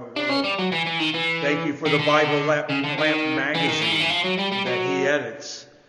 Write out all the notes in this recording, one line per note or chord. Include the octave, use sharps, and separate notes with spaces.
D4
C#4
G3
F#3
E3
E3
D#3
E3
D#3
D3
C#3
D3
D#3
E3
D#3
E3
D#3
E3
F3
F#3
G3
G3
F#3